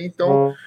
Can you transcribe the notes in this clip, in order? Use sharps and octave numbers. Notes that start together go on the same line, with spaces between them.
C#3